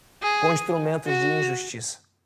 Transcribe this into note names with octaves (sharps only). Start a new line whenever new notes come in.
G#4
F#4